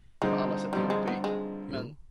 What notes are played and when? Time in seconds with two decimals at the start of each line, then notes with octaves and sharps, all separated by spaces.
0.22 G2 D3 F3 G#3 C4 D#4
0.73 G2 D3 F3 G3 C4 D#4
0.90 G#3
1.08 B3
1.24 G#3